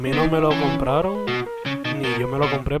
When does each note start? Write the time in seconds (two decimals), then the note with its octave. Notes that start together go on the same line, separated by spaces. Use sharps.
0.07 C#4
0.12 D#3 B3
0.25 D#4
0.39 E4
0.51 E3 C#4
0.89 B4
1.02 C#5
1.15 B4
1.27 B2 F#4
1.46 A#4
1.66 C#3 C#4
1.85 B2 D#4
2.04 B2 A#4
2.24 B4
2.38 B4
2.43 B2 C#5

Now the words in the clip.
mí no me lo compraron, ni yo me lo compré,